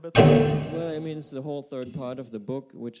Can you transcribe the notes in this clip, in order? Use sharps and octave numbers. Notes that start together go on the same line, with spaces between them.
D#2 A2 D3 D5 G5 C#6